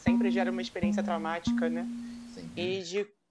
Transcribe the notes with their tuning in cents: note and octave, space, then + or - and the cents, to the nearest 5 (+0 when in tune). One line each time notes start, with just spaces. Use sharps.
A#3 +30
G#3 -5
A#3 +30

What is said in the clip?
sempre gera uma experiência traumática, né? Sim. E de